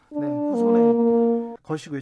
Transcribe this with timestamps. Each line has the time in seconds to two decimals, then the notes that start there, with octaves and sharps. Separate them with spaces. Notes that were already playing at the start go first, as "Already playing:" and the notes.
0.13 D4
0.54 A#3
0.95 A#3